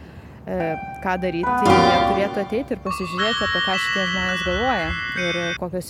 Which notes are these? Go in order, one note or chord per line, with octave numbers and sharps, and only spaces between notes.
G5
B3 B4
F#2 A#2 F4 G4
C#6 D6
C#6 E6 F#6 G#6 A#6 G7
B6 E7 F#7
F#6
C7
G6 C#7 D#7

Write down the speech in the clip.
E, ką daryti, jie turėtų ateiti ir pasižiūrėti, apie ką šitie žmonės galvoja ir kokios